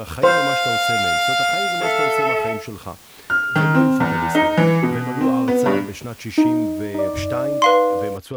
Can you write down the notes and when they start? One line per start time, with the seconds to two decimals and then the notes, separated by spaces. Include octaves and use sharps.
0.23 C5 F5
1.80 A4 E5
3.30 F6
3.56 D#3
3.74 C4
4.00 E2
4.35 D#4
4.57 E3
4.82 B2
5.21 C4
5.48 B3
5.66 G2
6.38 D#4
6.94 D#4 D5
7.62 B4 F5 C6